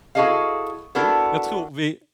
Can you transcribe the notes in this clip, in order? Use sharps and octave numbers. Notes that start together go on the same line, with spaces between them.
E4 F#4 G#4 A4 D#5 F5
B3 D4 E4 F#4 A4 A#4